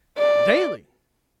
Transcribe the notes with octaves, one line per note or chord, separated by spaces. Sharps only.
D5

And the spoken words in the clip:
daily.